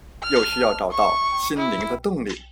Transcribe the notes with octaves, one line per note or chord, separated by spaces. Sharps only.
F6
C#6
E4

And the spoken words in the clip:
又需要找到心灵的动力，